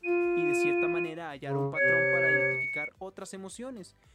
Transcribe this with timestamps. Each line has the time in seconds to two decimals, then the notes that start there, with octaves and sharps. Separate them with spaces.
0.04 F4 D#7
1.43 C#3
1.75 C3 C#5 C#7